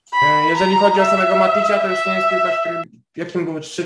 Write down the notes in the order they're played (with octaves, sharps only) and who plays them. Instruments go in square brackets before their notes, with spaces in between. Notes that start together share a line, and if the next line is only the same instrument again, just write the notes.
[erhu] B5
A#5
E5
E5